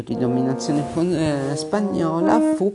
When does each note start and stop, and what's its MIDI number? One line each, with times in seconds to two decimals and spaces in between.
0.11 1.00 47
0.11 1.00 53
0.11 1.00 58
1.19 1.68 51
1.73 2.12 54
2.20 2.52 63